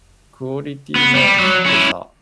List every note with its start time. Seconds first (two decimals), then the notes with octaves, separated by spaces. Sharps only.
0.96 B3
1.15 G3
1.39 F#3
1.66 C#4 E4